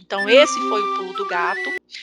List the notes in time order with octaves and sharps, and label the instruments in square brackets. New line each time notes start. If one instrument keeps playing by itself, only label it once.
[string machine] C4 [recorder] A6
[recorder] G6
E6
D6
[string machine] G4
[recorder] E6
[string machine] F#4 [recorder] D6
[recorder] F#6
G6
A6
B6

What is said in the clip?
Então, esse foi o pulo do gato,